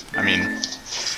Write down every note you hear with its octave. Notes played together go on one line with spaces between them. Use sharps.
A3 C4 D#4 A4 A6
A#6